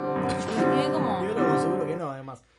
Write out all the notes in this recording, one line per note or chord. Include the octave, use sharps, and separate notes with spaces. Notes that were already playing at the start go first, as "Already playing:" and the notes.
Already playing: D3 G3 C4
F#2
D3 G3 C4
F#2
D3 G3 C4